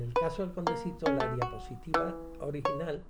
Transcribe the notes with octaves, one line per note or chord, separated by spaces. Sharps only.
B4
A#3
C#4
A3
F#4
E3
C#5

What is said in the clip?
el caso del condecito la diapositiva original